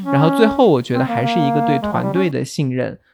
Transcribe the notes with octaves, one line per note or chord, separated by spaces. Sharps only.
C#4
C4
A#3
A#3
G#3
F3
G3
C#4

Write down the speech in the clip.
然后最后，我觉得还是一个对团队的信任。